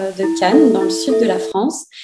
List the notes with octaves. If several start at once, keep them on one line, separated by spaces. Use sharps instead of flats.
E4
A4 E5
E4
A4 E5